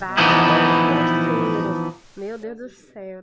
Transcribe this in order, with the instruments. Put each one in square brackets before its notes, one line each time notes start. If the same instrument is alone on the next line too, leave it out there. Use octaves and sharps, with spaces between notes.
[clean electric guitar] E3 F3 B3 D#4 E4